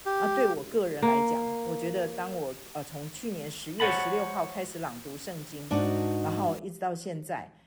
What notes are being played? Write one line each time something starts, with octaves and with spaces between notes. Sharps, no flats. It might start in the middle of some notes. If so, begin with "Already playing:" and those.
G4
A#3
C5 C#5 F5 F#5 A5 B5
G#2 D4 D#4 F#4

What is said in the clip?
啊，对我个人来讲，我觉得当我呃从去年十月十六号开始朗读圣经，然后一直到现在。